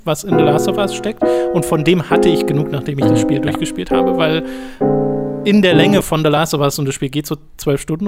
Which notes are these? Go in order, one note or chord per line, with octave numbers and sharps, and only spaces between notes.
B2 G#3 B3 F4 B4
B3 F4 B4 D#5
G#3 C4 F4 G#4
C4 D#4 B4
C4 G4 B4
D3 G#3 C4
C3 D#3 G#3 D4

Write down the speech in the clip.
was in The Last of Us steckt. Und von dem hatte ich genug, nachdem ich mhm, das Spiel ja. durchgespielt habe, weil in der Länge von The Last of Us, und das Spiel geht so zwölf Stunden